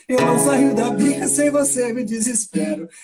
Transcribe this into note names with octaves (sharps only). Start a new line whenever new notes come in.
C#3 E3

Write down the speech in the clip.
Eu não saio da briga sem você, me desespero.